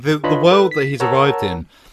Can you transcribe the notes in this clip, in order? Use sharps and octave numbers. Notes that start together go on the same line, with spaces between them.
D4 F4 B4 C#5 D#5 B5
A4 B4
B6
A#4 C#5 F#5 A5 A#5 E6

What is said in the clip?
The the world that he's arrived in,